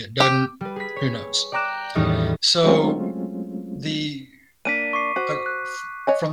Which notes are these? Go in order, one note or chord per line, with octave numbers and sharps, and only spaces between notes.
G4
G3 B4
G#4 B6
C#5
D5 G5 A#5 D6 F#6 E7
E2 A2 D#3 G3 C#4 D#4
F#3 G#3 A3 C4 C#4 F4
A#3 D4 B6 D7 D#7
C#6 D6 C7
F#4 C5
F#6
C#5 D#5 G#5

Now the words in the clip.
it doesn't, who knows. So the uh, from